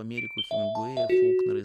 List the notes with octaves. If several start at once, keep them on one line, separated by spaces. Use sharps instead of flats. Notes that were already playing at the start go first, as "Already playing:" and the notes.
D7
G7
E5
A5
E5
F#4